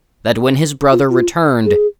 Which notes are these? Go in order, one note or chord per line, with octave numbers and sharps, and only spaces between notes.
F4
F4
G#4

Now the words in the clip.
that when his brother returned,